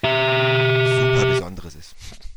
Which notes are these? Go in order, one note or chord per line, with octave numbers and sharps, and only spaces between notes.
G4 E5